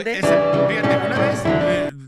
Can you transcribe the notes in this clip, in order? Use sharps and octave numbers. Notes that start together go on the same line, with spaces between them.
C#2 C#3 E3 G3 D4
C#2 C#3 E3 G3
B1 A2 G3 C#4
B1 A2 G3
E2 D3 F#3 E4
D4